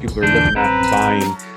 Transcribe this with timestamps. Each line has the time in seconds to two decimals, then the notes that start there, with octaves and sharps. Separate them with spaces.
0.22 E2 D3 D4 G6
0.56 C4 B4 A#5